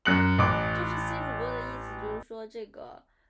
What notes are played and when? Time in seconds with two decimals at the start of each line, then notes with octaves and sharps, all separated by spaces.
0.05 F#2 F#6 C#7 F#7
0.38 A1 D6